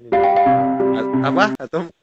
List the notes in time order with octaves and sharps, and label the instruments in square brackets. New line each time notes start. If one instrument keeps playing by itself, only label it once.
[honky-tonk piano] G3 [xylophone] F5
[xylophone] G5
F5
[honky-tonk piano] C3
G3
C3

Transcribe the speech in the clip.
juga salah. A- apa atau